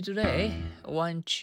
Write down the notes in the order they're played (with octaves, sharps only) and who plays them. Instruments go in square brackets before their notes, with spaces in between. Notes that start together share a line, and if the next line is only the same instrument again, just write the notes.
[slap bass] E2